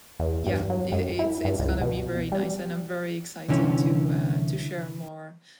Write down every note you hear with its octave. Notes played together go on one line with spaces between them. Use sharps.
E2
G2
F#3
F#2
E4
G2
C#2
B2
G3
C2 D3 E3 C#4